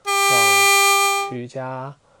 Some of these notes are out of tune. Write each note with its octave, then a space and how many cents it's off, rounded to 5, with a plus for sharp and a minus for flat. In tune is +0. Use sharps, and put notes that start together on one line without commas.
G4 +25